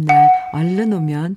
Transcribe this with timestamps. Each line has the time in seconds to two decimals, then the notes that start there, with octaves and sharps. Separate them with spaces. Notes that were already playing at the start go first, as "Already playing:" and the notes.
0.09 F#5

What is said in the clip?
날 얼른 오면